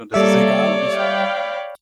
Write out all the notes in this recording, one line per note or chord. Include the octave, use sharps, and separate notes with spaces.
G3 A#3 A4 C#5 D5 E5
F5 G5 B5